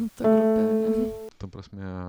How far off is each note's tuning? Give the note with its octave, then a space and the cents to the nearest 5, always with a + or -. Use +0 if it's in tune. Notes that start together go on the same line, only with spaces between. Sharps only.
A3 +0 E5 +10